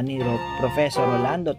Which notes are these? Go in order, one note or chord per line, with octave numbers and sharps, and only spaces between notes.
C#2 F3 A5 A#5
E3 F#3 B3 G4 B4 G5 B5